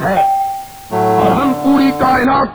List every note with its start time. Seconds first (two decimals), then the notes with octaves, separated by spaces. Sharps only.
0.17 G5
0.91 A2 F#3 A3
1.37 D3